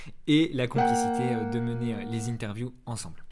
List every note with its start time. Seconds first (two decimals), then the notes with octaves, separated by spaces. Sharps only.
0.76 A#3 F#5 G5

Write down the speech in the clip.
et la complicité euh, de mener les interviews ensemble.